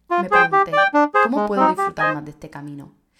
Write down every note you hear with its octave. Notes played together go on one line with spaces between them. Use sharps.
F4
G#4 C5 G5
G4
D5 G5
D4
G#4 C5
G#3
C4 D#4
G4
C5 D#5 G#5